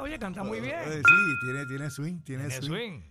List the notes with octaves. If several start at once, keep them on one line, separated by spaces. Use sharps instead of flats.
F6 D#7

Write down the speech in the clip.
Oye, canta muy bien. Eh, sí, tiene, tiene swing. Tiene, swing.